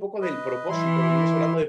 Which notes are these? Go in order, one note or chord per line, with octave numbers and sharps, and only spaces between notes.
B4 D#5
E3 E4 C6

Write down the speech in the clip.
poco del propósito, venimos hablando de